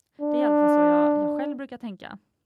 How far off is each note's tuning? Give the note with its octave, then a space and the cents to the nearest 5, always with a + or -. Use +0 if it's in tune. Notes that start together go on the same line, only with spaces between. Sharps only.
D4 +10